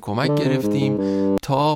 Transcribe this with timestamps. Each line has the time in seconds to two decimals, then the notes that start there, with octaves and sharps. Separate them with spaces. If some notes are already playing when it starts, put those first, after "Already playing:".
0.23 C3
0.28 D3
0.45 C3
0.63 G#2
0.80 G#2
0.98 G2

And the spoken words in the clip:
کمک گرفتیم تا